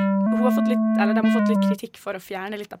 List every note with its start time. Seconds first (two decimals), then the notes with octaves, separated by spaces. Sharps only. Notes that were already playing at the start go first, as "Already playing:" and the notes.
Already playing: G3
0.26 A3
1.23 A3
1.39 G#3
1.56 G3